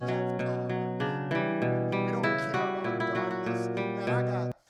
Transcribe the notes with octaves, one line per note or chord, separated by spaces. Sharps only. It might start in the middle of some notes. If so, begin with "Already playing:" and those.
Already playing: B2 C#4
F#3
B2
F#3
C#3 D4
E3 G3
B2
G3
C#3 E4
G3 F#4
A#2 E4
E4
F#3 F#4
F#4
A#2
G3
B2